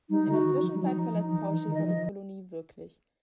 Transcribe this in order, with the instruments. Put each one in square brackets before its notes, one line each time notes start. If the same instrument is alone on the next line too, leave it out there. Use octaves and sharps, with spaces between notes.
[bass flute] G3 [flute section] D#4
[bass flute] D3
[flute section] F#4
[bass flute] D#3
[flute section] D#4
[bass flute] F3
G3
[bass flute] F#3 [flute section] D#4
[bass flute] F3
[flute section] D#4
[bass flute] F3
[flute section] D#4
[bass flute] E3
[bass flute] E3 [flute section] D#4
[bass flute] D#3
[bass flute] E3 [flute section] D#5
[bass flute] F3